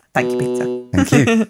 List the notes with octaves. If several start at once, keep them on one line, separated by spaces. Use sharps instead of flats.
B2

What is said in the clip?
Thank you, Peter. Thank you.